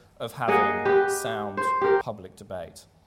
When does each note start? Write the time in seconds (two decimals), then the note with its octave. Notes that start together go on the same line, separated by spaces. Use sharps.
0.48 A#3 G#4 D#5 F#5
0.85 G4 B4
1.57 C5
1.81 G4 A#4